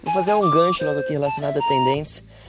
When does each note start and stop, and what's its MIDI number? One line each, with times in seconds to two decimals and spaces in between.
0.06 0.25 80
0.27 0.41 80
0.42 0.75 86
0.79 1.11 72
1.25 1.39 81
1.41 1.58 76
1.59 1.91 82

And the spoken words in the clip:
Vou fazer um gancho logo aqui relacionado a tendentes.